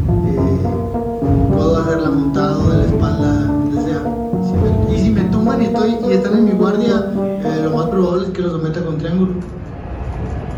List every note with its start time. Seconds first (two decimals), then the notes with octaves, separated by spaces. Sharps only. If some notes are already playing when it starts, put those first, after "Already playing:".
0.08 F3
0.37 F#2
0.64 A#3
0.94 A#3
1.22 C#3
1.50 G3
1.78 E4
2.06 C#4
2.35 G3
2.63 E3
2.91 A3
3.19 D4
3.48 D4
3.76 A#3
4.05 A#3
4.33 F#3
4.61 A3
4.89 A2
5.18 F#3
5.46 A#3
5.74 A#3
6.03 B3
6.31 G#3
6.59 G#3
6.88 G3
7.15 G3
7.45 A#3
7.73 A#3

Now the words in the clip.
eh, puedo hacerla montado de la espalda, donde sea. Si me- y si me tumban y estoy y están en mi guardia, eh, lo más probable es que lo someta con triángulo.